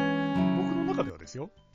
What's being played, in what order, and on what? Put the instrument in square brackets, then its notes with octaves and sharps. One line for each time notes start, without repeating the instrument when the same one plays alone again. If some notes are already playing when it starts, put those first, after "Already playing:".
Already playing: [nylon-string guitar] E3 G#3 B3 D4 [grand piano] C#4
[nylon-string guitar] C#3 F#3 A3 E4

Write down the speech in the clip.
僕の中ではですよ。